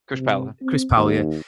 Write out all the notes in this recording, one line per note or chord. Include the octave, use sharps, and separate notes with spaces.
C3
C4
D#2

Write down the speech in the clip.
Chris Powell. Chris Powell. Yeah,